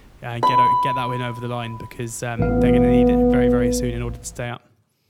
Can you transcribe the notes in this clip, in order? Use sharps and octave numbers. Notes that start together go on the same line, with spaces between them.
B5
A1 B3 F5